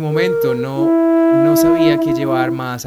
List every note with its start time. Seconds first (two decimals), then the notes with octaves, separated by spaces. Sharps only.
0.09 A#4
0.76 E4